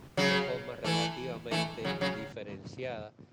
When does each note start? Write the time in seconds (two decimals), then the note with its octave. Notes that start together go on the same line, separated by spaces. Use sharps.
0.17 C#3 F#3
0.84 E3 A3
1.51 E3 A3
1.85 C#3 F#3
2.01 C#3 F#3